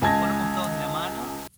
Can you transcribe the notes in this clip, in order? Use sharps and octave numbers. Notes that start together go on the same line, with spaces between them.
C#2 G#5 A5 G#6 A#6